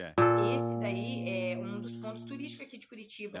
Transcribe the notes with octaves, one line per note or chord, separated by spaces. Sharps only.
A#2 A4